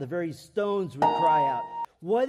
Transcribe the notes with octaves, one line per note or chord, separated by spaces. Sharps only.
A#5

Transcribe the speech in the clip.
the very stones would cry out. What